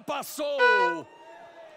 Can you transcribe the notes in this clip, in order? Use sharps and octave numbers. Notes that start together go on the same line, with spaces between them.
B4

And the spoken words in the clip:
passou.